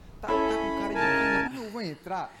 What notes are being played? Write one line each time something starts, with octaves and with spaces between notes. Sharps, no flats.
C#4 E4 A4 B5
C#3 D#4 A#4 G#5 A5